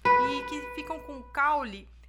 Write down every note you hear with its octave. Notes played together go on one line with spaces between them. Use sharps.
B4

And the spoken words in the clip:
e que ficam com o caule